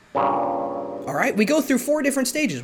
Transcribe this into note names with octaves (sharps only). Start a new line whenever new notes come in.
G2 A#2 C#3